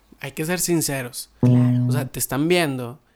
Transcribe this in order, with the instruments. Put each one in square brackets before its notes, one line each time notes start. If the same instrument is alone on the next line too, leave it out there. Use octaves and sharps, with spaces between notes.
[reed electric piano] B2